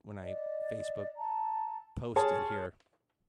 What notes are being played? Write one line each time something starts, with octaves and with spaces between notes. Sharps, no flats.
D5 D#5
A5 A#5
G4 G#4 C#5 A5 C6 F6